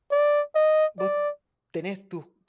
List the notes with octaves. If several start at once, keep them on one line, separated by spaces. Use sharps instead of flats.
D5
D#5
D5